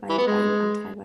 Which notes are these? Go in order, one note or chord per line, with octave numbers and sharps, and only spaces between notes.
E3
B3
G#3